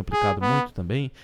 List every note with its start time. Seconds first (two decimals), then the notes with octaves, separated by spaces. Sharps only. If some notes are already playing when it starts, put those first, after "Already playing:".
0.13 G#4
0.42 B3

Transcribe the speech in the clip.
aplicado muito também,